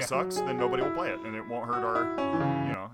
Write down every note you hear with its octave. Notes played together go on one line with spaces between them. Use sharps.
F#3
G#4
F#4
E4
F#4
E4
C#4
E3
C#3